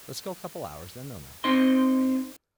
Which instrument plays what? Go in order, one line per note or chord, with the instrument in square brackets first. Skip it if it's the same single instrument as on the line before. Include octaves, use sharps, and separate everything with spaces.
[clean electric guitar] C4 D#4 C5 D#5 C6